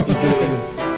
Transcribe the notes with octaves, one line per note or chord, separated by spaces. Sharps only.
G3 B3 F#4 A4
E3 G3 C4 E4